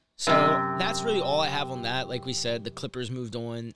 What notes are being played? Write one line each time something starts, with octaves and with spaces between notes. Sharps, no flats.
F#2 C3